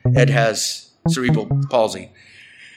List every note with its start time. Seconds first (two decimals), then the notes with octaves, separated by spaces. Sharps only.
0.05 B2
0.16 C#3
1.06 E3
1.29 D#3
1.51 C#3